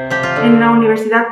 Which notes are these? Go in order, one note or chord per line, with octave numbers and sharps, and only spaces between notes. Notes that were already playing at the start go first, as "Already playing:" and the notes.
Already playing: C3 C5
F3 G4
F4
D3